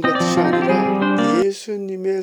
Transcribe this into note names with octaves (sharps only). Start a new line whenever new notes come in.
C4 D#5
D5
F3
F3 F4
D#4
C4 F4
G4
G3 G#4
G3
D4 C5
A#3 D5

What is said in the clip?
것이 아니라 예수님의